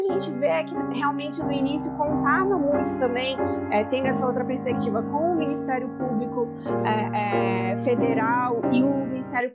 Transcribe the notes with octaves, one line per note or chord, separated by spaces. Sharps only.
C#3 G3 C#4 G#4
C#3 G3 C#4 G#4
C2 C3 D#3
C2 C3 D#3
G2 G3 C#4 F4 G#4
G2 G3 C#4 F4 G#4
G#2 D#3 A#3 C#4
G#2 D#3 A#3 C#4
D#3 A#3 C#4
D#3 A#3 C#4
A#2 G3 A#3 F4 G#4
A#2 G3 A#3 F4 G#4
C#3 G3 C4 D#4
C#3 G3 C4 D#4